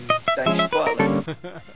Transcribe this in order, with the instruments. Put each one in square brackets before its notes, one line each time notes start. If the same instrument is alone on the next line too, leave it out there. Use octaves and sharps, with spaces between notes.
[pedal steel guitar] D#5
E5
F3 G#3 C#4 E5
E5
B4
A#4
D3 G3 A#3 C#4 A4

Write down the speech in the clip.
sim. Da escola.